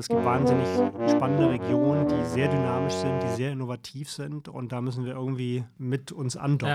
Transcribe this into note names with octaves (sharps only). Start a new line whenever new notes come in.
F#2 A#3
E2
F#2 B3
G2 B3
G2
A#2
D4
G2
E2 E4
F#2
D4
F#2
E2
G2
F#2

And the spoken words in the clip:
Es gibt wahnsinnig spannende Regionen, die sehr dynamisch sind, die sehr innovativ sind und da müssen wir irgendwie mit uns andocken.